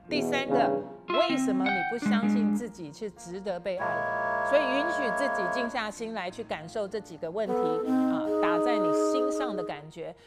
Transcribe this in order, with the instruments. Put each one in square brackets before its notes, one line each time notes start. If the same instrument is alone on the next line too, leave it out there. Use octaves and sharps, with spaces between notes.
[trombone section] E2 B2
E2 G2 C#3
[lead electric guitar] F4 E5
C4
F#5 G5
G#3 D4
G#3 D4
[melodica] G#3 A#3 E4 C#5
[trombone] B3 [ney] A4
[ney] C4 [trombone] D#4
[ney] G#4